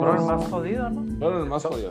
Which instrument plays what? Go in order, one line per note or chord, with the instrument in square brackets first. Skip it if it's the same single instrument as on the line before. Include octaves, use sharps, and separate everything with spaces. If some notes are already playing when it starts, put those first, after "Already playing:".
Already playing: [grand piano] D3 [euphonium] E3
[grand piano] A3
D4
B2
A3
A3
A2